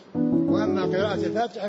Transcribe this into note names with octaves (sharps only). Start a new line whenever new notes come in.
E3 B3 D4
E3 C#4 E4
G#2 C#4 E4
G#2 D4 F#4
E3 F#4 A4
G#2
G#2 E4 G#4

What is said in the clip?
وأما قراءة الفاتحة